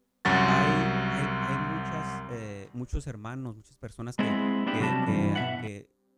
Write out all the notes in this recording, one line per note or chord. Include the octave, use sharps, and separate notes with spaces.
C2 F#2 F#4 A6
G#3 B3 C4 E4 G#4
B3 D4 E4 G4
C3 F#3 G3 F#4 G4 A5
G2 E3
B2 E5 F#5